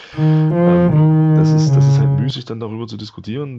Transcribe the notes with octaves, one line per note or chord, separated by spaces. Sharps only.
D#3
F3
D#3
C#3